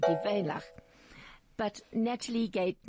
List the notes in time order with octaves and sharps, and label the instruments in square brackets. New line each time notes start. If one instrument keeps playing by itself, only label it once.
[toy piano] B4 C#5 E5 F#5 G#5 A5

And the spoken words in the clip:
gewöhnlich. But Natalie geht